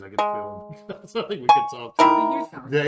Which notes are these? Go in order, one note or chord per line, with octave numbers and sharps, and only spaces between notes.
G#3
G#5 C#6
D#3 E4 A#4